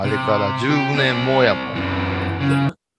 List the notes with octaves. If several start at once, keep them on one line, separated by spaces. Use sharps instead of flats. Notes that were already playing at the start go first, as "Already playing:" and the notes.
C3
G4
C4 D5
F#2 E3
C#3